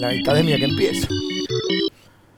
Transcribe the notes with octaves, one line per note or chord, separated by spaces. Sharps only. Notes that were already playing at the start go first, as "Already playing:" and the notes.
Already playing: C#4
G3
E4
A2 B3 D4
A3 C#4
F#3
B3 D4
G2 C#4 E4
F#3
G2 D4 F#4
F#3
B2 F#4 A4
F#4
F#3 E4 G4